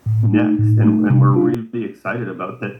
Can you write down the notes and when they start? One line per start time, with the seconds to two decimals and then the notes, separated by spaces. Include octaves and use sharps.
0.06 A2
0.33 A3 D#4
0.59 A2
0.84 A3 D#4
1.10 C3
1.36 D4 F4